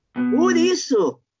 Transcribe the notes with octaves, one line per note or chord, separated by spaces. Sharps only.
B2 B3